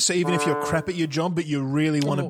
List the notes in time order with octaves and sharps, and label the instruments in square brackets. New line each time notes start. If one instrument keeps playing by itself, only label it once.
[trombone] D3